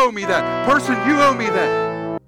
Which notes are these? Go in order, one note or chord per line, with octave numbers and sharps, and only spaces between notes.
B2 F#3 E4
G4
A2 E3 A4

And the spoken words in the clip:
owe me that. Person, you owe me that.